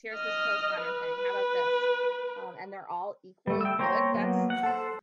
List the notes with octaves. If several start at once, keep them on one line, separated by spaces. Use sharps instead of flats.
D#5 F6
B4
G3 A3
G5 E6
A#3 C5 C#5 G5 A#5
F#3 A#3 B3
F#5
A4 C5